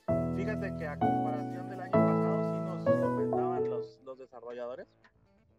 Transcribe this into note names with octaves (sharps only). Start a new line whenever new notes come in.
E2 B2 B3 E4 E5
B2 A3 C#4 E4 F#5
A2 E3 A3 E4 E5
B2 B3 E4 C#5
B4
A4
F#4
A4